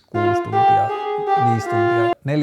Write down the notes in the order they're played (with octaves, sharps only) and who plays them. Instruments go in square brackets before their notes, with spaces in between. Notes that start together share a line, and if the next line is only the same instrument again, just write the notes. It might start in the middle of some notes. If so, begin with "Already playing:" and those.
[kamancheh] F4
G4
G#4
G4
F4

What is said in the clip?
tuntia, 5 tuntia, 4-5